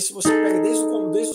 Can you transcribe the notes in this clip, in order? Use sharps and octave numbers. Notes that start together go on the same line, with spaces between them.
D#4 G#4 A4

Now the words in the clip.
se você pega desde o, desde